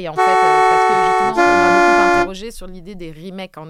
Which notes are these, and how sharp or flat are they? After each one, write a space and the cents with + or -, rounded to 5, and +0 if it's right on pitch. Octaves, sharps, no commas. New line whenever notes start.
F#4 +15 A4 +0
D4 -35 F4 +0